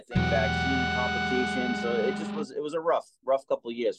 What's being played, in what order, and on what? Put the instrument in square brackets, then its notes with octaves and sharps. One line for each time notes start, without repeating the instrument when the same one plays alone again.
[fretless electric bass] E2 B2 F#3 [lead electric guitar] G#3 G4 [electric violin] F#5